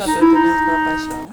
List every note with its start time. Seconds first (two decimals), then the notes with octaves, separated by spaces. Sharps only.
0.07 D#4
0.21 E4
0.35 D#4